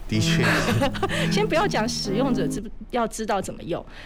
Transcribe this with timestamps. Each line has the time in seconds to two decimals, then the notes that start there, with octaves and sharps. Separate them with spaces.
0.14 E3 G#3
0.62 G#2
1.10 E3 G#3
1.57 D#2
2.05 D#3 G#3 C4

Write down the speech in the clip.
的确，先不要讲使用者知不要知道怎么用，